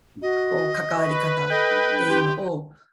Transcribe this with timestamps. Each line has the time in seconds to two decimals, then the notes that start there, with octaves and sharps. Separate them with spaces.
0.22 F#4 D#5
0.95 B4 C#6
1.50 A4 D#5 G5
2.09 G4 C6